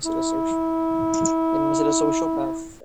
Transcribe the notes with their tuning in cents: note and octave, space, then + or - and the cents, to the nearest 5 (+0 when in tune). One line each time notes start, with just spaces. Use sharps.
E4 -20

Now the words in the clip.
sila social. Di naman sila sociopath.